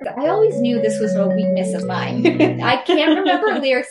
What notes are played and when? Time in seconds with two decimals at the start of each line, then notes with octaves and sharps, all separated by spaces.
0.25 D3 B4
0.51 G#3 C#5
0.77 G#3 C#5
1.04 F#3 C#5
1.24 C#5
1.30 F#3
1.43 C#5
1.56 A3
1.63 A4
1.82 B2 B4
2.09 B3
2.22 E4
2.35 B2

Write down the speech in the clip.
I always knew this was a weakness of mine. I can't remember lyrics.